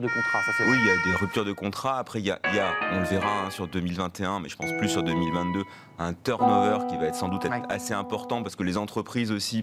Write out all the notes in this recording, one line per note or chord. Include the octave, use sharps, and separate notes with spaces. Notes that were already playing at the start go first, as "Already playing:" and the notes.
A#4
B3 E4 F#4 C#5
G#4 A#4 D5
A3 D#4 F4 D5 D#5
B3 G4 G#4 D5
E3 F#5 C#7
B5
B3 E5 F#5 G5